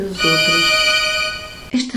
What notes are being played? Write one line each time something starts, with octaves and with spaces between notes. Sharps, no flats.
D#5 F#6 D7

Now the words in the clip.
as outras. Esta